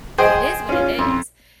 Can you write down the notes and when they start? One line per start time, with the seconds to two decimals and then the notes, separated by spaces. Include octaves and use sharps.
0.18 G#4 C5 D#5 G5
0.69 C#4 F4
0.98 F2